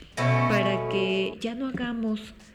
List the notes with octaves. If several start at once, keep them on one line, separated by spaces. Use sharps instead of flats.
B2 A3 C#4